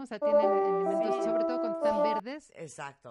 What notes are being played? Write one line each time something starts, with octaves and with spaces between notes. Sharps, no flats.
D4
D4
G4
E4
E4
G4
E4
D4
D4